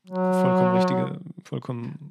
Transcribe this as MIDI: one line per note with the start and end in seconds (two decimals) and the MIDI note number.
0.07 1.15 54